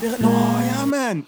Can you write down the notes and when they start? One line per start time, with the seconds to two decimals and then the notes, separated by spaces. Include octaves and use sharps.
0.21 A#2 G#3 A#3 A#4